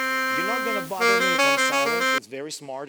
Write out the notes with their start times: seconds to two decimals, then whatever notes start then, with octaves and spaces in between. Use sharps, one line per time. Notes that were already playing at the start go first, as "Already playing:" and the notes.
Already playing: C4
1.00 A#3
1.20 C4
1.38 C#4
1.57 C4
1.71 C#4
1.85 A#3
2.00 C4